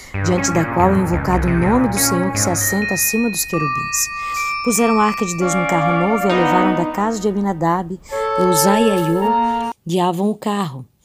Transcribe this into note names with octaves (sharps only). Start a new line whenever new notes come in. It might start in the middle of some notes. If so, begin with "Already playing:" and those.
G2
C#4
A#2
F2
C#2
C2
C3
A#2
C#4
G#2
A#6
D#7
D6
D7
D6
C#4 D5 F5
B3 D#4
A4 C#5
A#3 A#5